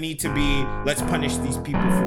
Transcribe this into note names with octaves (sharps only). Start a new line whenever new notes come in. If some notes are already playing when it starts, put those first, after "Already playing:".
G#1 G#2
E1 E2 B2
A1 A2 F#3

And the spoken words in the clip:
need to be let's punish these people for